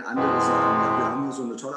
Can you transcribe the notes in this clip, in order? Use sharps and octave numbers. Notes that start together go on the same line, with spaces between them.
F#2 B2 E3 G#3 B3 C4